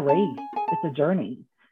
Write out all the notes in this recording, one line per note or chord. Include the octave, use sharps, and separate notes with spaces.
C#4 A5
G#5
F4
G#4 G#5
A5